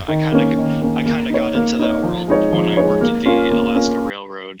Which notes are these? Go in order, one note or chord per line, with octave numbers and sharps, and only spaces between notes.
D#3
A#3 C#4
D#3
A#3 C#4
A#3
D#4 C#5
A#3
D#4 C#5
F3
G#3 D#4 C#5
F3
G#3 D#4 C#5
A#3
C#4 F4 A#4
A#3
C#4 F4 A#4